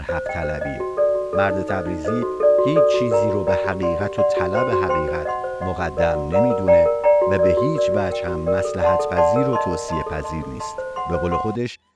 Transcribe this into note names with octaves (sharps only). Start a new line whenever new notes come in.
C5
D#5 G5
C5
D#5 G5
F#4
A4 D5
F#4
A4 D5
D#4
A4 C5 D#5
D#4
A4 C5 D#5
F#4
A4 D5
F#4
A4 D5
F#4
A#4 D5 G5 A#5
F#4
A#4 D5 G5 A#5
G4
D5 F#5 C6
G4
D5 F#5 C6
F#4
C5 G5 C6
F#4
C5 G5 C6
C5
D#5 F#5 C6
C5
D#5 F#5 C6
F#4
A#4 D5 F#5 A#5
F#4
A#4 D5 F#5 A#5
A#4
D5 G5 A#5
A#4
D5 G5 A#5
F#4
A#4 D5
F#4
A#4 D5
F#4
A#4 D5 G5
F#4
A#4 D5 G5
A4
D5 F#5 A5 C6
A4
D5 F#5 A5 C6
A#4
D#5 A5 C6
A#4
D#5 A5 C6
A4
D#5 A5 C6
A4
D#5 A5 C6
C5
F#5 C6
C5
F#5 C6